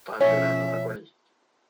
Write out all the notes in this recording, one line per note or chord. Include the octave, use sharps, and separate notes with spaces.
B2 F3 C#4 C#5 E5